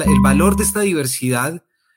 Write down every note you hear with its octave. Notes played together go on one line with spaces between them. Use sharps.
D2 G3 B5 C6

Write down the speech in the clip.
el valor de esta diversidad